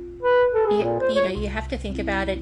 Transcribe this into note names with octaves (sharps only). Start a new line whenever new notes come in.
B4
A4
G#4
A#2
C5
C#5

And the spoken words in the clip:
you, you know you have to think about it.